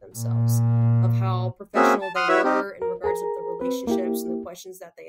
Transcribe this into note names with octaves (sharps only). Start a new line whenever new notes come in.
A#2
A#3 C4 C#4 F#4 G#4 E5
A5
F#5 C6 D#6 F6
E4 F#4 B4 C#5 E5
C4 D#4 G4
A#4
G#4 A#4 A#5
C4 B4
A#3 E4 G4